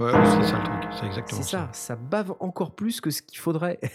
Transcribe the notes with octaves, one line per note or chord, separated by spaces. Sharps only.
A#1 G#2 E3 A#3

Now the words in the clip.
ouais, ouais, plus. c'est ça le truc. C'est exactement C'est ça, ça bave encore plus que ce qu'il faudrait.